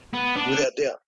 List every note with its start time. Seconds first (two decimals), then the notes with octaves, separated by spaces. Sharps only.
0.14 B3
0.37 D4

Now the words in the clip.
Without doubt.